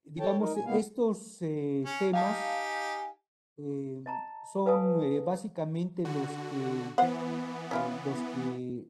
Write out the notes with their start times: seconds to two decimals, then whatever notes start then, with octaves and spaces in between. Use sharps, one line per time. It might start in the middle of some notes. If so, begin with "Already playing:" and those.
0.20 A4 C#5 G5 A5
0.39 D#4 A#4
0.55 A#2 G#5
0.66 A2 C#3 G#3 A#3 B3 F5
1.85 C#4
2.13 D#4 G4 F5 G#5 A5
4.06 D#5 A5 A#5
4.66 A4 B4 F5 G#5 A5 D#6
6.05 D3 F#4
6.98 E3 B3 C5 F#5
7.71 C#4 E4 F4